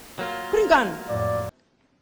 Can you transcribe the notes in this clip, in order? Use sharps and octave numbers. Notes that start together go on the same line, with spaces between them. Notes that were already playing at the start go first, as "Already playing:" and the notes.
F#3 A#3 F4
F2 A2 D5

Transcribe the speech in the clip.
그러니까